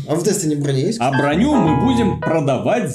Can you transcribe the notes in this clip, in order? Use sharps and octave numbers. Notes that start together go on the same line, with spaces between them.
A5 G6 G#6
D#2
C4 C#4 E4 G#4 A#5
E2 A#2 A#4 G#5 B5
B4 D#5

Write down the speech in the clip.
А в Destiny брони есть? А броню мы будем продавать